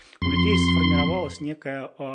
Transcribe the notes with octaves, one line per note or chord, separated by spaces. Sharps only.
F2 C6